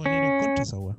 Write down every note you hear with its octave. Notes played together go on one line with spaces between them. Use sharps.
C#4